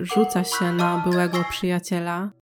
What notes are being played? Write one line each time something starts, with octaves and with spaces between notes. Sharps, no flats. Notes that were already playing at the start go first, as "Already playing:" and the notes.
A4 A#4 F#5 D6
B5 C#6 E6 F#6 G6 B6
D#5 A5 D6 E6 F6
D#5 G#6 A6
G#5 C#6 E6 A#6 C7 G7